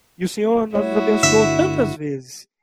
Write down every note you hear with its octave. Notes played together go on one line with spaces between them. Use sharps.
A3 E4 F#4 C#5
G1 D3 E5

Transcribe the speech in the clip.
e o Senhor nos abençoou tantas vezes.